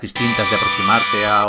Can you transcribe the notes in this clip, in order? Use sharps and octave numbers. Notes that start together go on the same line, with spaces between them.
B4 G5 D6